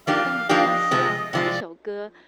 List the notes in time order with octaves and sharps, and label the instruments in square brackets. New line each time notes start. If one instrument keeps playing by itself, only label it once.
[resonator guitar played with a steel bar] F3 A#3 D4 G4 [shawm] F5
[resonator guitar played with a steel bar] F3 A#3 D4 G4 [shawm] D#5
[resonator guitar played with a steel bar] C3 F3 G#3
[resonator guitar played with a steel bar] C3 F3 G#3 [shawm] D5